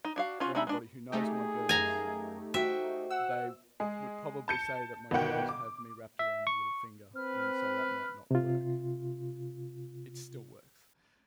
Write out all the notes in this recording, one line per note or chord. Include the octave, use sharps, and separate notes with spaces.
D#4
D4 F#4 F5
C#4 F4 F#4
G#3 D4 D#4 E5 B5
G#3 D4
A3 D#4 G4 G#4
F#2 A#4 F5 G#5 A#5
F#4 C5 E5 G5
F#5 E6
G#3 G#4
A5 G6 C#7
G1 B2 D#3 F#5 G5
D6
E5
C#6
C4 B4 F6
C3 F4